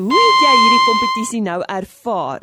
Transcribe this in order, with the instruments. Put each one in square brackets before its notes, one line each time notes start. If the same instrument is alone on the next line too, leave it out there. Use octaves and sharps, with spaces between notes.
[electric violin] C6